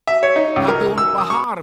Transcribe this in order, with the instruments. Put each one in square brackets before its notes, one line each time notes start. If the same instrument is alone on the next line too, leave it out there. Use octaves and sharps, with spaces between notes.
[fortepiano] E5
C#5
D#4
C#2
A#4
E6
D#6
C#6